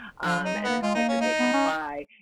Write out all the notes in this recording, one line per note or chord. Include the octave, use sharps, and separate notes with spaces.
F3 F4
F#3
D#4
G#3
A#3 B3
G#3 F4
A#3 D#4
C#4
D#4
B3
C#4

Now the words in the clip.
um, and then hope that they mm-hmm. comply.